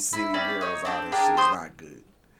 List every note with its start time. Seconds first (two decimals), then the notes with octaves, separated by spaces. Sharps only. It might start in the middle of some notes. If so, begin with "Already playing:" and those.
0.13 E4
0.34 C4 C#4 D5 B5
0.61 D#4 C#5
0.85 C4 D4 G6
1.12 D4 G4 G#4 A#4
1.37 C5 C6 D#6 G6